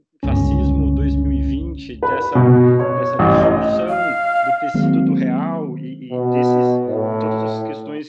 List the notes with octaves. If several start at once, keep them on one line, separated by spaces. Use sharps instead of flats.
G1 C#2 C#4
B4
B2
C#5
A1
D#5
F5
D#3 F#3 G#3 A#3 C4
B2
A2